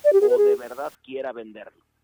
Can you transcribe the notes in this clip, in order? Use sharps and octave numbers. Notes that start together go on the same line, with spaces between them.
D5
G4
G#4
B4
G#4